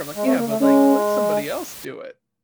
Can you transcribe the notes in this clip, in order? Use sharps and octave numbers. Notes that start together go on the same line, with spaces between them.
G#3
A3 C4
A#3
A3
G#3 C#4